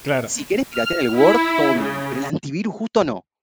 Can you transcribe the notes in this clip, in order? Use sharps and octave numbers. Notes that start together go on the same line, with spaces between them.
F6
E4
C#3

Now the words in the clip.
Claro, Si querés piratear el Word, todo bien, pero el antivirus justo no.